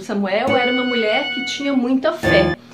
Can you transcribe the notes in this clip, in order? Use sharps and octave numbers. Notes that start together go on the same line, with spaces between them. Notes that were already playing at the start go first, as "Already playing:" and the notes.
B3 F#5
D#2 F3 A6